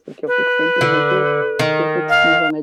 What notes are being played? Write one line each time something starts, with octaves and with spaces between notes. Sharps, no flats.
B4
D3
D#3
F5